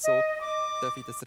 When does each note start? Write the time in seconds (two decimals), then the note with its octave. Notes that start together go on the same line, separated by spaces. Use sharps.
0.03 D#5
0.40 D6